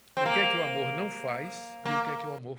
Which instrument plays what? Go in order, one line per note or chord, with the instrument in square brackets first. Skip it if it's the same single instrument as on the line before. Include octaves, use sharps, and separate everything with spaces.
[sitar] C4
A#3
A#3